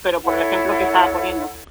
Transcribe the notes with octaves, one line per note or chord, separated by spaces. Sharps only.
E4 A4 C#5 F#5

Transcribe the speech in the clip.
Pero por el ejemplo que estaba poniendo,